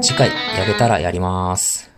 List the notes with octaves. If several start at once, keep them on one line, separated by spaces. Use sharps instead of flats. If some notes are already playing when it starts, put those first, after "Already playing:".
Already playing: B3
E4
D#4
B3
A3
G#3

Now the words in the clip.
次回やれたらやります。